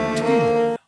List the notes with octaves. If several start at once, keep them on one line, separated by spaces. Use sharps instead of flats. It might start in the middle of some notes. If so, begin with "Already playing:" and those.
Already playing: D#2 D3 F3 A3
A#3